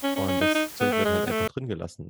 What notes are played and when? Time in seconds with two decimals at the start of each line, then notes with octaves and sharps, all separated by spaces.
0.03 C#4
0.16 C#4
0.28 C#4
0.41 D#4
0.55 D#4
0.80 B3
0.92 A3
1.05 G#3
1.26 B3
1.30 A3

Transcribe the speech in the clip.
und das Zeug wird halt einfach drin gelassen.